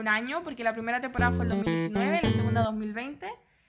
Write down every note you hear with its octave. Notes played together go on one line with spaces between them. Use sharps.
F2
G3
E3
G3
G2 A#2 A3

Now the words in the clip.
un año, porque la primera temporada fue el 2019, la segunda 2020.